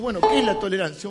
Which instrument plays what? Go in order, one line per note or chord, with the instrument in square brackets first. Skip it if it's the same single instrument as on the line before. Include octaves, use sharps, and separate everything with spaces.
[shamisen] A4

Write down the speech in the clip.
Bueno, ¿qué es la tolerancia?